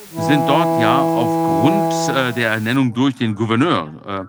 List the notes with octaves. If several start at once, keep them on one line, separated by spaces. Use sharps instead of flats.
E3 E4